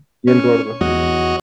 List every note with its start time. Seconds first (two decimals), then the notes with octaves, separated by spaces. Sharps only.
0.27 C#4
0.81 E2 F#4 C#5 D#5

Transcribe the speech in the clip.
Y el gordo.